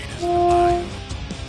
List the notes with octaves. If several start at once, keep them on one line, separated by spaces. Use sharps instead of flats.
F4